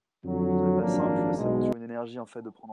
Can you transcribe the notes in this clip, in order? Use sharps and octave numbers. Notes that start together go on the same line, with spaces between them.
F2 D3 F#3
G#1 F#2 F3 A#3 D4
B1 B2 G#3